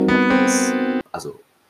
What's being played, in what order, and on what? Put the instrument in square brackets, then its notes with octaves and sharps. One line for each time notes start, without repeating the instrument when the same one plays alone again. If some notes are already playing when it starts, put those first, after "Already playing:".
Already playing: [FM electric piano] G3 C4 D#4 F#4 A#4
[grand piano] B3
C4